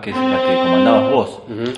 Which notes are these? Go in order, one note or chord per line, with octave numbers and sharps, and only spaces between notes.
C4